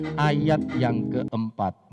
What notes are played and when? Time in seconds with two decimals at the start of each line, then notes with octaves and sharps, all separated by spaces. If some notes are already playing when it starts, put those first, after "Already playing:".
Already playing: D#2
0.08 D#3
0.24 G#3
0.40 F1
0.58 C3
0.73 D#3
0.89 G#3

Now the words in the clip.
ayat yang keempat.